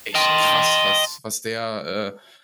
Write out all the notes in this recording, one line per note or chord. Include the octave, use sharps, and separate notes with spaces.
D#5 G5 A5 C6